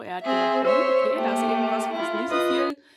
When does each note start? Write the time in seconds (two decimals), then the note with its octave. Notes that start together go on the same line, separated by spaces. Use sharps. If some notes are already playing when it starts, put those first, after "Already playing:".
0.23 C4 G#4 E5
0.64 C5 C#5 E5
1.16 A3 A#3 G4
1.94 E4 F4
2.29 F4 B4 D#5 D#6